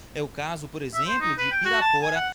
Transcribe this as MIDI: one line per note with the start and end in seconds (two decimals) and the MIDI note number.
0.94 1.02 76
1.07 1.19 72
1.21 1.32 63
1.38 1.52 71
1.52 1.61 79
1.65 1.78 66
1.81 1.97 81
2.03 2.12 80
2.15 2.29 78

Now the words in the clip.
É o caso, por exemplo, de Pirapora,